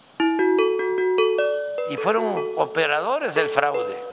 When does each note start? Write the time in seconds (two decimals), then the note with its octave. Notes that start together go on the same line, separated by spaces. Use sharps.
0.20 E4
0.39 F#4
0.59 A4
0.79 F#4
0.98 F#4
1.18 A4
1.39 D5
1.78 B4
1.98 A4
2.18 F#4
2.37 A4
3.36 A4
3.74 B4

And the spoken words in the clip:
Y fueron operadores del fraude